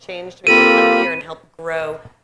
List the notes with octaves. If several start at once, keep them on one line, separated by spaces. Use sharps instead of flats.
A#3 C4 F4 G4 A4 B5 D#7